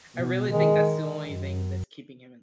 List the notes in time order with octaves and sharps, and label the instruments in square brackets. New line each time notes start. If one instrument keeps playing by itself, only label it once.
[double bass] B2
[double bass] D#3 [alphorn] G#3
[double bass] F#2